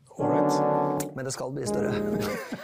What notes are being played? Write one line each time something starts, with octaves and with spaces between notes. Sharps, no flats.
D3 D#3 F#3 B3 C#4 D4
A#1 D#2 G#3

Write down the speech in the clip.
ålreit. Men det skal bli større.